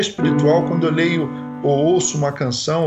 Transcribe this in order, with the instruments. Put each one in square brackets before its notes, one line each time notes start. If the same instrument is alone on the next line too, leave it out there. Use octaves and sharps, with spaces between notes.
[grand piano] D3 B3